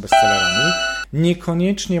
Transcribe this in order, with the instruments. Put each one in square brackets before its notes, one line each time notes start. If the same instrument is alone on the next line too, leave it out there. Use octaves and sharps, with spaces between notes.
[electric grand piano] E5 G5 [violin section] E6 F#6